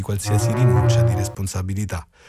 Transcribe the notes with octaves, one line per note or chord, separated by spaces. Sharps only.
G#2
A#2
B2
G#2
A#2
G#2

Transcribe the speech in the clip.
qualsiasi rinuncia di responsabilità.